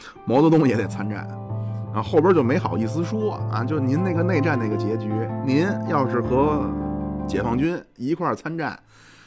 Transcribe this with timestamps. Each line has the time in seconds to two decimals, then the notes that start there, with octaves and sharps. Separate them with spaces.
0.16 G4
0.35 G3
0.54 G4
0.72 A2
0.92 G3
1.11 G4
1.30 C4
1.49 A2
1.68 G4
1.87 A2
2.06 A2
2.24 G4
2.44 A2
2.63 C4
2.82 A2
3.01 G3
3.20 F4
3.39 A2
3.57 C4
3.77 A2
3.96 C4
4.14 A2
4.34 C4
4.52 F4
4.71 F4
4.90 F4
5.10 C4
5.29 A3
5.48 A3
5.67 A3
5.85 C4
6.04 F4
6.24 D2
6.42 G3
6.62 C4
6.81 C4
7.00 C4
7.19 C4
7.37 C4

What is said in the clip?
毛泽东也得参战，啊，后边就没好意思说啊，就您那个内战那个结局，您要是和解放军一块参战。